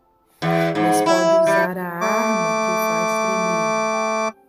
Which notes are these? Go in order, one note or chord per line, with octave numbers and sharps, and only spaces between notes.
E2
G#2
E4
G3
A3 D6